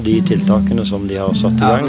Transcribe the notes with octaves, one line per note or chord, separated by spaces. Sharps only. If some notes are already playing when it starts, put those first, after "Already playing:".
Already playing: D#2
F#3
E3
G3
D#2
G3
E2 B2 A3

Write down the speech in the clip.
de tiltakene som de har satt i gang.